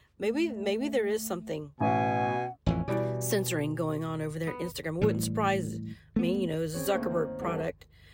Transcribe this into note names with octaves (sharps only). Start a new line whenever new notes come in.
A3
A1 B2 F#5 G#5
A1 F2 E3 C#4
B2 E3 G3 D5
B3
A2 E3 G3
A3 B3
C4 C#4 G#4 C#5
D2 A#3 G6
D#3
E2 G2 A4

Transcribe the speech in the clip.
Maybe maybe there is something censoring going on over there at Instagram. It wouldn't surprise me, you know, as a Zuckerberg product.